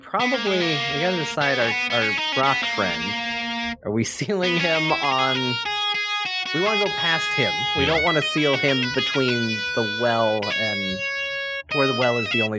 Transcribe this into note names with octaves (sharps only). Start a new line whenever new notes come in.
B3
A#3
G#3
A#3
B3
C#4
B3
B3
C#4
D#4
C#4
C#4
B3
A#3
B3
C#4
D#4
E4
G#4
A#4
G#4
A#4
G#4
G#4
F#4
F#4
G#4
G#4
F#5
E5
D#5
E4
F#4
A#4
B4
A#4
G#4
A#4
B4
B4
C#5
D#5
E5
D#5
E5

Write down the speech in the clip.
probably we got to decide our our rock friend. Are we sealing him on? We want to go past him. We Yeah. don't want to seal him between the well and to where the well is the only